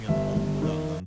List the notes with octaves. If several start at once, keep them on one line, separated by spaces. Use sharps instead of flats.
G1 E5
G1
D#3